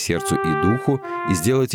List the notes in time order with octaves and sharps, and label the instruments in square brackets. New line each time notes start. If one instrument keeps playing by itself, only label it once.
[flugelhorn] G4
F4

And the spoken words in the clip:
сердцу и духу и сделать